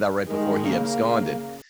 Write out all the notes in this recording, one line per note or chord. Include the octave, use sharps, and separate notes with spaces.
D#3 G#3
C#3 A#3